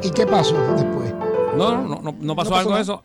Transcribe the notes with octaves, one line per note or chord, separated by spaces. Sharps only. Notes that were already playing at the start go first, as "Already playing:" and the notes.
Already playing: F2 D3 G3 C5
B4
G4
A4
G4
G2 F3 A3
A4
B4
A4
B4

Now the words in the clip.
¿Y, y qué pasó después? No, no, no, no pasó No pasó algo de eso.